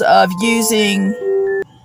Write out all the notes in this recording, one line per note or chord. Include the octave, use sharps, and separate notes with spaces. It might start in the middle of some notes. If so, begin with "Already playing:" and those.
C6
A5
A4
F5
A#6
B4
G4
A6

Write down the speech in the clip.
of using,